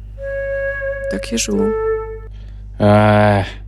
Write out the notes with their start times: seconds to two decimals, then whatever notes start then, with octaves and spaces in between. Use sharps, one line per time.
0.18 C#5
1.54 A4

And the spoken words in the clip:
Так я живу. А,